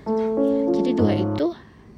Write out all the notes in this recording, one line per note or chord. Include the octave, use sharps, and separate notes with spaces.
A3
C#4
F3
G#2